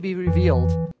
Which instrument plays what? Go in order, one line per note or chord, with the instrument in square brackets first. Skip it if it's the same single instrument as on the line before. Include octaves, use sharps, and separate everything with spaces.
[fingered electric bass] F2 [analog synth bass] E3